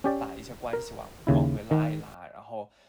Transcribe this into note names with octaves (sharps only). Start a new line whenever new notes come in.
C#4 G4 D5
A#4
D#2 C#3 E4
D#3